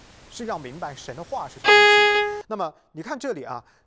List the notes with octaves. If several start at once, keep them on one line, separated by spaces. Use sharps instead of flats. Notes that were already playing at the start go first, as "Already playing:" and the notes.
G#4